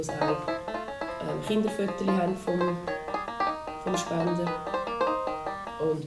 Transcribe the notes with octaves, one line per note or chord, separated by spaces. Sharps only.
C#4
D#4
F3
F3 E4
A3
F4
C#4
E4
F3
F3
A3
C#4
F3
F3 F4
A3
C#4
C5
F3
D#3 C#5
G3
G#4
A#3
G4
D#4
D#3
G3
F4
A#3
F#4
D#4
D#3 B4
G3
C5
A#3
C5
D#4
D#3
G3
A#3